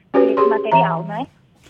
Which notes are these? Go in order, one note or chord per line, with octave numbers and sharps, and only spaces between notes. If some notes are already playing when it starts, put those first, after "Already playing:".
C#4 F#4 G4 B4 C#5
G4 G#4 C#5 C6
E3 E5 A#5